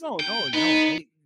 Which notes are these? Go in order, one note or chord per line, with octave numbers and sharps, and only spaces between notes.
G5
B3 D#4